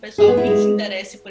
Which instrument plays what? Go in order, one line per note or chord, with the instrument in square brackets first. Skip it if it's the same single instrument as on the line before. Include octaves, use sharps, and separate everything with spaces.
[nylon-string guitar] G#4
B3
E4
G#3